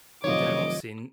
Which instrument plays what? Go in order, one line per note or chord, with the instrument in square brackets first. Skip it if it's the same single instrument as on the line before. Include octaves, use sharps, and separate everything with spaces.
[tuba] F1 [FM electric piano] D#3 F#3 F4 [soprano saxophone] C#5 [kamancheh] D#5 D6